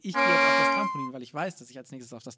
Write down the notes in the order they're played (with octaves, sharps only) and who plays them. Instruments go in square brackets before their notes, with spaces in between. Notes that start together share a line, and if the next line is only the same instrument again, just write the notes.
[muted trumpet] A#3 [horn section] C#4 [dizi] C6 [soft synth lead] D7